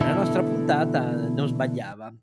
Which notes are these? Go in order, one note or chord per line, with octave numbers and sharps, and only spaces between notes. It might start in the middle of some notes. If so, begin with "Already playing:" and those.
B2 D3 E3 A3 E4 A4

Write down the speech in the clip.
la nostra puntata non sbagliava.